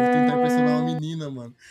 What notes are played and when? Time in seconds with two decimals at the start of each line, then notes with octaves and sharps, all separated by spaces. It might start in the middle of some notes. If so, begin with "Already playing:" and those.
Already playing: B3
0.31 B3